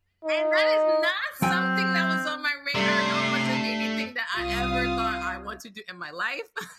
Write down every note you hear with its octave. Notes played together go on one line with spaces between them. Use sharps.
D#4
F#3 C4 G5 G#5
G2 C3 A3 C7
C2 F4 F5 D#6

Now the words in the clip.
and that is not something that was on my radar, nor was it anything that I ever thought I want to do in my life.